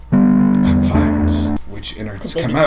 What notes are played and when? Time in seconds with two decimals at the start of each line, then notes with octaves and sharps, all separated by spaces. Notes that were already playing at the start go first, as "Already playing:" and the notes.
0.12 D3 G3 B3
0.39 D3
0.67 E2
0.94 E2 A3 D4
1.22 E2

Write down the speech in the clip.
I'm fine. S- Which Could innards they come be out?